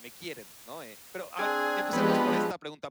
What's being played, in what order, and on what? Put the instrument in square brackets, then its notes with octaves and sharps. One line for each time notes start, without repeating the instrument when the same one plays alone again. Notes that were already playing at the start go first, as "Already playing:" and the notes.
[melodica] C4 D4 [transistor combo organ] G#4
[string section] F3 G#3 G4 [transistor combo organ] B3